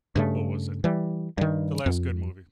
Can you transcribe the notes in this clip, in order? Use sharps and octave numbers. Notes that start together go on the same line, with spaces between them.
G2 C#3 A3
E3 G3
G2 D#3
F2